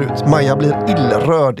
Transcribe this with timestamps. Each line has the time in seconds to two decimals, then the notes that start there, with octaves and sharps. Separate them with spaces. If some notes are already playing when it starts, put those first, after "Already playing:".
Already playing: B2
0.09 G#2 F5 G#5
0.25 G#2
0.40 G#2
0.56 G#3
0.71 G#2 F5 G#5
0.87 G#2 D5 F#5
1.03 G#4 B4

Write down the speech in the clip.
ut. Maja blir illröd